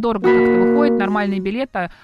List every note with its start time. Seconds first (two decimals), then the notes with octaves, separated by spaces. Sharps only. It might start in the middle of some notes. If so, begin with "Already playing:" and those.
0.24 A#3 F#4 B5